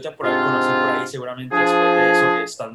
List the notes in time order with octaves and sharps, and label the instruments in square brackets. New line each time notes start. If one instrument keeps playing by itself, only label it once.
[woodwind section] G#2 C3 C4 D4 F4
F3 D4 G#4